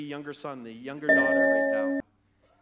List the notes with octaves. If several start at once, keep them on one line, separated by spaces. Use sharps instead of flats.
C#4 D#5